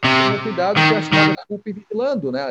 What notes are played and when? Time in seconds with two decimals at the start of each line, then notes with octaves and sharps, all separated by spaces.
0.04 C3
0.77 D#3
1.14 D#3